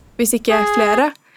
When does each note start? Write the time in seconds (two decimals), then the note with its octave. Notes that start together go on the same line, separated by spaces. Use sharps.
0.50 G#4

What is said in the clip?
hvis ikke flere,